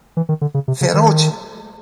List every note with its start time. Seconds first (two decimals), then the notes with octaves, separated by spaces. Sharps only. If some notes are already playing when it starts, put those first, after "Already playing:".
0.17 E3
0.29 D#3
0.41 D3
0.54 C#3
0.68 C3
0.81 C#3
0.94 D#3